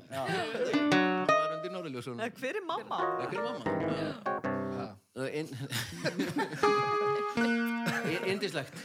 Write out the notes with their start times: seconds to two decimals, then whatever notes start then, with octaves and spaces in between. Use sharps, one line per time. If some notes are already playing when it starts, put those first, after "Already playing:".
0.73 D4
0.92 F#3
1.29 D#5
2.98 F4 F#4 A#4 C#5 D#5
3.35 A#4 D5
3.66 G2 D#3 E3 G#3 C4 A#5
3.80 G#1 G#2 D#3 E3
4.26 G#3 C4 F#4 C#5 G5
4.44 G2 C3 C#5 A5
6.63 G#4 D6
7.37 A#3 F#6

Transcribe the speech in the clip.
Hann var undir Norðurljósun Eða, Hver er mamman? Hver er mamman? In... Indislegt,